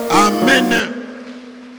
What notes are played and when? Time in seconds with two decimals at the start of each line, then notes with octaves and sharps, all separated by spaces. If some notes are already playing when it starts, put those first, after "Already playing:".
Already playing: A#3
0.13 D#4 F4
0.42 F#3 D#4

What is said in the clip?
amen